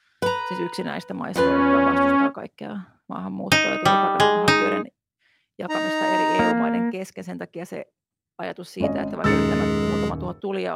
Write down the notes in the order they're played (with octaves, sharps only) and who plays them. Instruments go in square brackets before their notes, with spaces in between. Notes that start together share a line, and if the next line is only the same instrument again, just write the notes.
[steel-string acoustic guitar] B4 A#5
[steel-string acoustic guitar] E2 F4 B4 [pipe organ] C#4
[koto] D#4
G3
G#3
D#4
[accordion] D#4 A#5
[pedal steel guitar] A#3
[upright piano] G#1 C#4 D#5
[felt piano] D#1 F#2 D#4 [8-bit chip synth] G#3 G#4 [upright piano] E6 A6 C#7